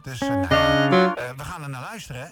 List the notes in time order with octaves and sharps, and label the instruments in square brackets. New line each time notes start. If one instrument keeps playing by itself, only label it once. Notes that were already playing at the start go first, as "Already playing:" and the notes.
[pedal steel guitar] C#4
[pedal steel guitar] C#3 F5 F#6 [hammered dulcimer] D4 C#5 [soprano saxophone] D#5
[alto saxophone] F#3 [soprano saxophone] F4